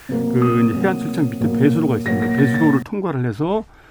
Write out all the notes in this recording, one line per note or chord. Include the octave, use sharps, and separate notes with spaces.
C3 F#3 A#3
D#6
C3 F#3 A#3
A#2 F#3 A#3
A#2 F#3 A#3 A#6
A#6
A6
A6